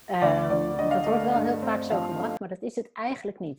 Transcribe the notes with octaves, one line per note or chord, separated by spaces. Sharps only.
D2 D5
D2 D5
D3 D#5
F5
A3 D#5
G2
C4
F3 F5
A3